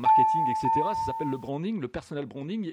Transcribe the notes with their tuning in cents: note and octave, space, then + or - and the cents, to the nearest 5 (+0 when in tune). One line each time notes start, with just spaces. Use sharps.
A5 -10
A5 +35